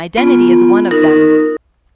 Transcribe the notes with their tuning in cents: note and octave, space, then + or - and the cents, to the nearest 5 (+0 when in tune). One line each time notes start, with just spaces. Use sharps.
B3 +0 F4 +0
D#4 +0 A#4 -15